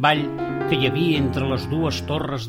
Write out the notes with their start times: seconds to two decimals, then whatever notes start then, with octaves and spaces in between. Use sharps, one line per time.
0.16 C#3 E4
0.38 F4
0.49 C#3
0.61 G4
0.82 C#3
1.15 F2
1.48 C#3
1.81 F2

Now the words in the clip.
vall que hi havia entre les dues torres